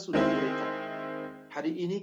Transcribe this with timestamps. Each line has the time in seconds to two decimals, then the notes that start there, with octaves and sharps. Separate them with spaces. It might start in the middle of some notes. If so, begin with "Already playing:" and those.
0.13 D#3 G#3 C4 E4